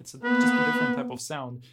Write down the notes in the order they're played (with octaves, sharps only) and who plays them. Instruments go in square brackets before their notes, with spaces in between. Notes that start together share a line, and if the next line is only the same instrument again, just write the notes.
[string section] A#3 B3 [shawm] B4